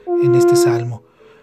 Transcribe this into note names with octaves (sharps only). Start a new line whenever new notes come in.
F4